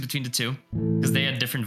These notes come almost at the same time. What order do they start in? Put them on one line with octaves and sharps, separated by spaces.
A2 E3 A3